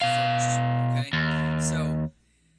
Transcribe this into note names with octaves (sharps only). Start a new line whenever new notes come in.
B2 F5
D#2